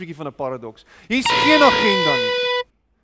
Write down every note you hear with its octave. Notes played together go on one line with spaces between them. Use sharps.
B4 A#5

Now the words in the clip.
bietjie van 'n paradoks. Hier's geen agenda nie.